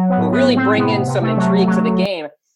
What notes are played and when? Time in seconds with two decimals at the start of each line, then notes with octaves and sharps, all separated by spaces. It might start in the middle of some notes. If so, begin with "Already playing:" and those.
Already playing: F#3
0.10 B3
0.18 A2
0.32 B3
0.48 A2
0.56 C4
0.78 C3 B3
1.07 C3
1.22 A3
1.37 F#3
1.67 F#3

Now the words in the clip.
who really bring in some intrigue to the game.